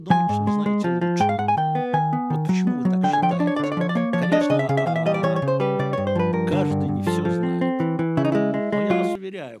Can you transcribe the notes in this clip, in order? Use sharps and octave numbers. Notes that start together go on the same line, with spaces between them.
F3 G#5
G#2
G#3
G#3
F3
F3
G#2 G5
F5
G#2 F#5
G#5
D#3 G5
B3
D#3 G#5
B3
D#3
F#3
B3
F#3
D3 G5
G#5
F3 G5
C#5
D4 D5
C#5
D5
D3 C#5
D5
F3 C#5
D5
A#3 C#5
F3 C#5
D5
D4 D#5
C#5
C#3 D#5
E5
C#3 F5
E5
E3 F5
E5
G3 D#5
D5
E3 C#5
C#5
C#3
C5
G3 B4
C#3 D5
G2 C#5
C5
F3 B4
G2 A#4
D3
G2
G2
F3 A4
F3
C4
C4
E3
E3
C#3 E4
D#4
G#3 E4
G#3
G#3
F#3 F4